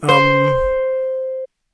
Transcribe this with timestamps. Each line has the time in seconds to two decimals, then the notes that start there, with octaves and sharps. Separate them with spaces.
0.09 C5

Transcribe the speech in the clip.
Ähm,